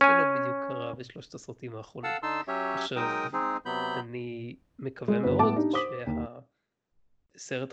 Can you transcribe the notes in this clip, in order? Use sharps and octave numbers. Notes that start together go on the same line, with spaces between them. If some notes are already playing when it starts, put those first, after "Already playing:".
C#4 G#5
A4 F5 F#5 A5 E6
D3 D#4 A5 C6 E6
F#3 C#4 G4 C#5 E5
F#3 G#3 D#4 A#4 G5 D#6
G#3 C4 D#4 G#4
C3 F#3 B3 B5 G6
G#3
G1 F#4 B4
A2 B3 A5 D6
D4 D#4 G4
C5 D6 D#6 B6
D#2